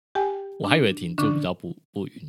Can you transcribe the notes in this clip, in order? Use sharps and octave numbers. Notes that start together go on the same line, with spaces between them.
G4 G5 G#5
D4
D3 C#4 D4